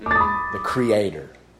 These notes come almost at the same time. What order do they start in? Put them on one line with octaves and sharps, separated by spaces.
D6 A6 D#6 B5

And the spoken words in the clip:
the Creator,